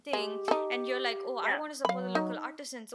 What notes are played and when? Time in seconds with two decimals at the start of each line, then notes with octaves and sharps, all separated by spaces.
0.13 G#3 G4
0.48 D#4 A4
1.85 F#3 F5 B5
2.15 D#4